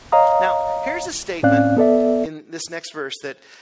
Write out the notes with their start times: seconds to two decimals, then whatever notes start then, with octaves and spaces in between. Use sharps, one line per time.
0.12 C#5 D#5 F5 A#5 D#6
1.43 A2 C4 C#4 D5 F5 F#6
1.77 B3 A4 D5 E5